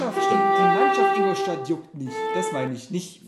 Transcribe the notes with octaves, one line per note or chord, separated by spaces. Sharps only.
G4
A4